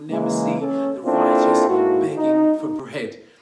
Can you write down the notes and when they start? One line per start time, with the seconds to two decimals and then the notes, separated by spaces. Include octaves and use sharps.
0.10 C#3 E3 G#3 A#3
0.61 C#4 A4
1.05 A#3 C4 D4 E4 F4 A4
1.69 G#2 A#3 E4 F#4
2.16 D#4